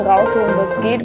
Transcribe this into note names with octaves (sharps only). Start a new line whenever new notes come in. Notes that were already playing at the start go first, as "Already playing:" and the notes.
Already playing: E2 C5
D3 C5
A#4
A#4
F3 C5
C5
A2